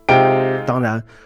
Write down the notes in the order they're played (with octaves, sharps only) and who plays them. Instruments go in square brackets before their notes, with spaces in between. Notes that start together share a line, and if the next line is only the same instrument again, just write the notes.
[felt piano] C3 D7 [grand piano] G#3 D#4 F4 [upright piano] G5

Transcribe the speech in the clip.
当然，